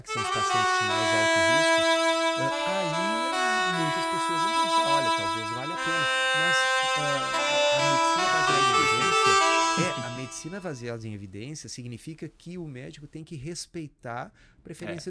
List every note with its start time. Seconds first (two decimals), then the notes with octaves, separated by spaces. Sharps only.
0.09 A4
0.17 G4
0.24 F#4
0.31 G4
0.50 F#4
0.89 E4
2.52 D4
2.93 E4
3.33 F#4
3.73 E4
5.76 C4
7.34 E4
7.38 D4
7.79 E4
8.18 F#4
8.47 G4
8.73 A4
9.01 G4
9.11 A4
9.23 G4
9.41 E4